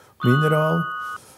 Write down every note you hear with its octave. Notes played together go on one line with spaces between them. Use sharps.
C#6 D#6 F#6 F#7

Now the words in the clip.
Mineral.